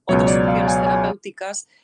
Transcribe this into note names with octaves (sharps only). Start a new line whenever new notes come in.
C#2 B2 F#3 C#5
D5
F5
G#5
G#5